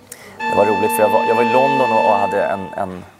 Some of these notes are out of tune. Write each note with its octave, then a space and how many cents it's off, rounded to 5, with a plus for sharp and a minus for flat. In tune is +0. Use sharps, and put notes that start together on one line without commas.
A#3 +5 A5 +0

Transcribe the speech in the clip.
Det var roligt för jag var, jag var i London och, hade en, en...